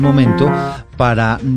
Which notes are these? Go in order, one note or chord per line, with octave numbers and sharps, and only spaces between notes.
C4
F3
C#3